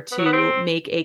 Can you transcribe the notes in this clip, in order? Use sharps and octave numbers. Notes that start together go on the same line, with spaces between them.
B3
F#3
B3
C4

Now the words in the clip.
to make a